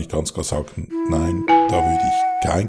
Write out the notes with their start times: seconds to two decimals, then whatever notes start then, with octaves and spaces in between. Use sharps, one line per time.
0.91 E4
1.48 E4 B4 G#5
1.71 F#5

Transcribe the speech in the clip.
ich ganz klar sagen. Nein, da würde ich kein